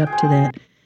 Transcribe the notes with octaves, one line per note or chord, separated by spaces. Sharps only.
G5
G#4
C5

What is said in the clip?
up to that,